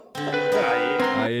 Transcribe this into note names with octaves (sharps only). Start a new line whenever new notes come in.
D3 C4
B4
B3 C4 A#4
C4 G#5 A#5 C6